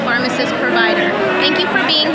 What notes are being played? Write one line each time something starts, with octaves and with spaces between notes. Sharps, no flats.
B3
C4
B3
C#4
D#4
F4
F4
G#4
G4
F#4
C4